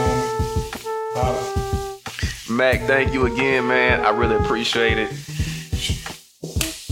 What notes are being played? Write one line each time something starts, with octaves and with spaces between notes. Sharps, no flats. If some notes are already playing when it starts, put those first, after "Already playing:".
Already playing: A4
A4
G4
A4
A#4
A4
G#4
G4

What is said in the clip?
homie. Holla. Mac, thank you again, man. I really appreciate it.